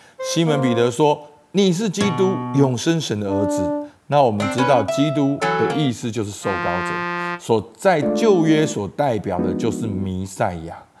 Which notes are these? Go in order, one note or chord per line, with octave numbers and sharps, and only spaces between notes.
C5
A#3 C4
B2
D4
C4 D4
C#4 B4
E5
E3 F#3 F#4 A4
A#3
F3
G#3 A3 D4 F4 D5
F3 G#3 B3 D4 D#4 F#4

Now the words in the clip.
西门彼得说：“你是基督，永生神的儿子。”那我们知道，基督的意思就是受膏者，所在旧约所代表的就是弥赛亚。